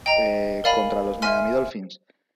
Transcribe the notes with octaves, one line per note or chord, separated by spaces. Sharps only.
D#5 G5 A#5
A#4 D5 F5 G#5 B5
E5 G#5 C6 F6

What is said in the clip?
eh, contra los Miami Dolphins.